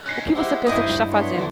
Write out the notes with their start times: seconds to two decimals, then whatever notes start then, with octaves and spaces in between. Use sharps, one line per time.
0.06 C#4 D#4 F#6 A#6 C7
0.35 G#3 E4 G4 C5 F#5 E6
0.67 G2 D#4 E4 C5 D#5 E5 D#6
1.10 B3 D4 C#5 C6
1.35 E2 D3 E3 F#3 D4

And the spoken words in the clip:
O que você pensa que está fazendo?